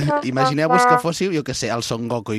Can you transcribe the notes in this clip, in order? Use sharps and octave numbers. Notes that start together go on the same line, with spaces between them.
D4
C4
B3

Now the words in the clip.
imagineu-vos que fóssiu, jo que sé, el Son Goku.